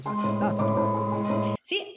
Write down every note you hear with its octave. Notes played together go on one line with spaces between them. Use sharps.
G#3 C6
A2
A2
A2 D6
A2
G#3
G#3
A2